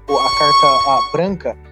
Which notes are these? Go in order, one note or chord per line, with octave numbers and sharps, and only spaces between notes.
C#6